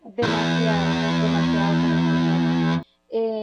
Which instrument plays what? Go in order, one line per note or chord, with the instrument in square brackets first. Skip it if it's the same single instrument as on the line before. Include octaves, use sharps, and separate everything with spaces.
[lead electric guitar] B1 E2